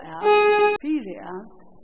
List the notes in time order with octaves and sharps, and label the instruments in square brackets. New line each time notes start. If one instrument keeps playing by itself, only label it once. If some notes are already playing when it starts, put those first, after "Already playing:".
[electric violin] G#4